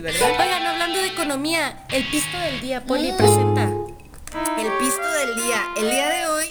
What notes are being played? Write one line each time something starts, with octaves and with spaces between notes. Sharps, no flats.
D4
A3 B4 F#5 A5
G5
D#2 C#4
G#2 F4 G#4 A4
D#4 E4
G4 C#5
F5
F4
D#5 F#5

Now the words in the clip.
¿verdad? Oigan, hablando de economía, el pisto del día, Poli, Mm. presenta. El pisto del día. El día de hoy